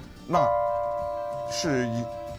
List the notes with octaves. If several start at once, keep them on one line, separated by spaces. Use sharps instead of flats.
D5 F5 B5 C6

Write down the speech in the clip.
那是一